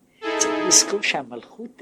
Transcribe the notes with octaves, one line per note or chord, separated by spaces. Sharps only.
D#4 E4 G#4 A4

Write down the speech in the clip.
צריך לזכור שהמלכות